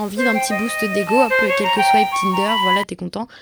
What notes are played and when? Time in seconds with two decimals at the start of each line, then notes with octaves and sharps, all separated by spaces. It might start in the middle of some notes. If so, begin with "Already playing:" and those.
0.17 C5
0.34 G5
0.50 D#5
1.07 A5
1.30 C5
1.48 C#5
1.63 A#5
1.78 G5
2.12 C#6
2.33 A#5
2.48 B5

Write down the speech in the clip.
envie d'un petit boost d'ego, quelques swipes Tinder, voilà, t'es content.